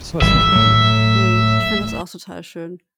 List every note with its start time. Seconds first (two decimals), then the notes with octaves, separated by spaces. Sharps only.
0.21 G#1 E3 G3 E5
0.52 A2 F#3